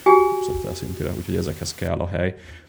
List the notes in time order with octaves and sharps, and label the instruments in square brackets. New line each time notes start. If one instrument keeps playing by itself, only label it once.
[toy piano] F#4 G4 G#5